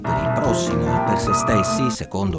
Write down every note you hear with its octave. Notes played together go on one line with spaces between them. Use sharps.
C2 A#5
C2
F3
A#2
C2 A5
G5
A#2 A#5
C2 D#6
D6
C2 D#6
A3